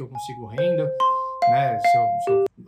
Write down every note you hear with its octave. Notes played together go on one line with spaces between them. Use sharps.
G#5
C5
C6
F5
F5
G4